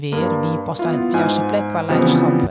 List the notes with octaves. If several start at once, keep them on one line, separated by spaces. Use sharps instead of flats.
G2 A#3
B3 E4 F4
G#2 G#5
C#3 E3 F3 G3 B3 C4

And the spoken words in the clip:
weer, wie past daarin op de juiste plek qua leiderschap.